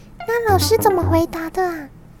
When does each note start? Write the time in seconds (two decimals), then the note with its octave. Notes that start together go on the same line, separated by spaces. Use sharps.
0.20 F5
0.33 A#6
0.49 F#2
0.62 D4
0.79 G#2
0.90 G4
1.02 F#2